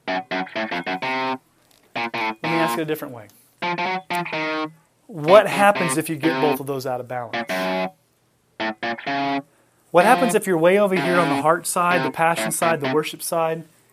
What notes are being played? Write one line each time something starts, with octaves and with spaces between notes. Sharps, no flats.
F#2
F#2
A2
F2
F#2
C3
A#2
A#2
A2
A#2
F3
F3
F#3
F3
D#3
C3
C#3
C3
C3
A#2
F#2
A2
A#2
C#3
F3
C#3
C3
C#3
C3
A2
A#2
C3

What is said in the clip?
Let me ask it a different way. What happens if you get both of those out of balance? What happens if you're way over here on the heart side, the passion side, the worship side,